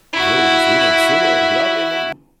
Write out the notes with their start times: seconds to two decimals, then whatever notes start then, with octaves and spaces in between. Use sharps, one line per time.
0.13 E4 F#4